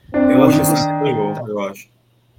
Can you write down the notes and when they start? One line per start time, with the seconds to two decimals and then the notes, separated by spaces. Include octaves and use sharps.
0.14 C4 D4
0.52 D#3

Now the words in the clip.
Eu Hoje acho você foi gol, eu acho.